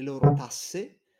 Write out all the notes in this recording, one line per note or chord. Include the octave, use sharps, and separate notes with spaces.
D3